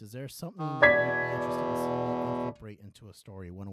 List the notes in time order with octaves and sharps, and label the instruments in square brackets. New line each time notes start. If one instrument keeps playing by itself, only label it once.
[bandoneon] D#3
[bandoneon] E2 B2 [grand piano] D5 G#6 B6